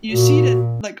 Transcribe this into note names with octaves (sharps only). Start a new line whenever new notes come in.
A#2 F#4